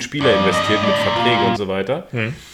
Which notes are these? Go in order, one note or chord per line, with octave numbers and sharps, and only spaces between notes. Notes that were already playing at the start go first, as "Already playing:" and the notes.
F2 D5
G2 D#5
A2 D5
C3
A#2 F4
A#2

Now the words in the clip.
Spieler investiert mit Verträgen und so weiter.